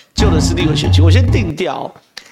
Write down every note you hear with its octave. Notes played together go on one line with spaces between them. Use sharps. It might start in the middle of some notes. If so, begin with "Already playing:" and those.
A1 F2
D3
F#2
A2